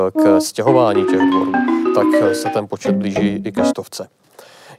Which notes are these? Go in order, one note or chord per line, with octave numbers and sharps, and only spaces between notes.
D#4
E4
F#4
C#4
C#4
C6
B3
E4
F#4
D#4
D5
A#4
G5
G3 C4
C#2 G2 D#3
B3 C#4 D#5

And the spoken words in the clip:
k stěhování těch dvorů, tak se ten počet blíží i ke stovce.